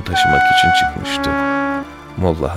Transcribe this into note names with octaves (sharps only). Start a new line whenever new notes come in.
F#5
C#4